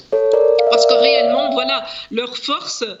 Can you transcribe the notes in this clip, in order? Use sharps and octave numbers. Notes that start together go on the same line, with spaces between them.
A4 C#5
A#4 D5
F5
E5
A#4 D5
D5 F5
F5
C#5 E5
E5 G5